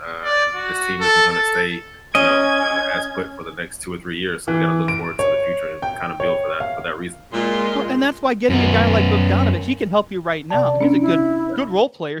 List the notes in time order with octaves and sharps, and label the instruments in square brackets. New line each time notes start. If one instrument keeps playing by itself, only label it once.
[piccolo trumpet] D5
F#4
A4
A4
[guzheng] C#4 [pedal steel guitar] D#5 [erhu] G#6
[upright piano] E3
D7
C#5
G5
C#5
F5
[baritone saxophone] A#2 [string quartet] G#3 [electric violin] F4 C6
[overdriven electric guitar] F#2 B3
[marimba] C3 A5 [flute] D5
[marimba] C#4 D4
[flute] E4